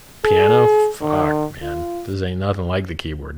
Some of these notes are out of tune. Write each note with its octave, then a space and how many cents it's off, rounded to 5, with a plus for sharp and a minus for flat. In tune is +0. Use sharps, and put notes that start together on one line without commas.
G#4 +40
D#3 -45
F4 -20